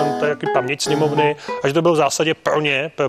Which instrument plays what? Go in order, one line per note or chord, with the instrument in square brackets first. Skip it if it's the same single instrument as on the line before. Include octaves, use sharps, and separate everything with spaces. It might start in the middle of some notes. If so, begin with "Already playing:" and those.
Already playing: [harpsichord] B2 G#3 B3 E4 G#4
[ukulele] D4
G#4
F#4
[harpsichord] C#3 E3 A3 C#4 [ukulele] G#4
[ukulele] A4
B4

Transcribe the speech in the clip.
on to je jaký paměť sněmovny a že to byl v zásadě pro ně, pro